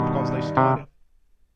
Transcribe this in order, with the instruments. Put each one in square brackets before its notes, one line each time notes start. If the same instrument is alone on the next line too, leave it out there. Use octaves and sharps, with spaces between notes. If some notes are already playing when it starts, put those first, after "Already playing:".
Already playing: [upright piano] G2 D#3 G3 D#4 [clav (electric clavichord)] B2
[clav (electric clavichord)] C3